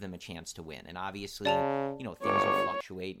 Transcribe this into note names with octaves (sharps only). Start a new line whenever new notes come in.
C#3 D5 A5 F7
G1 C#2 C#5 C#6 D6